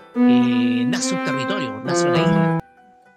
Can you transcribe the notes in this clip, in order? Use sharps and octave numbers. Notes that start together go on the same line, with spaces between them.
B3
B3
C4
F3
E3